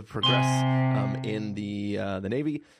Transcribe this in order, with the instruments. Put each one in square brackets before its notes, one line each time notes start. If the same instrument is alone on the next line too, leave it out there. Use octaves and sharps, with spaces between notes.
[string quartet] C3 [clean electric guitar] G#5 C6